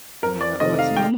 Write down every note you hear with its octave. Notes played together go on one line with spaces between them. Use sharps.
F2 A#4
D5
C3 D#3 A3 D#5
F5
G5